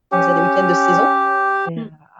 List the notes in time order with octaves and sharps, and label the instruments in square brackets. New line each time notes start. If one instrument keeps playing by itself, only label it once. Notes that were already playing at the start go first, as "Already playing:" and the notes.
[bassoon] C#4 [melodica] G4